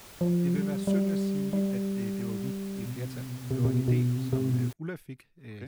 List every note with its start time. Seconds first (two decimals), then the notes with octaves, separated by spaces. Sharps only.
0.21 F3
0.54 G3
0.87 G3
1.53 G3
2.85 B2
2.92 C3
3.00 B2
3.06 C3
3.14 B2
3.21 C3
3.28 B2
3.36 C3
3.43 B2
3.51 C3
3.59 B2
3.65 C3
3.72 B2
3.80 C3
3.88 B2
4.17 C3
4.33 C3
4.50 B2